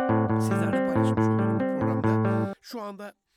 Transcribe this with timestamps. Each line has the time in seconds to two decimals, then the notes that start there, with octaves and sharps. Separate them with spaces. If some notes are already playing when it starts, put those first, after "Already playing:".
Already playing: C4 D5 F#5
0.09 A2
0.30 A2
0.51 G3
0.73 C4
0.96 A2
1.17 A2
1.39 G3
1.60 C4
1.81 A2
2.04 A2
2.25 G3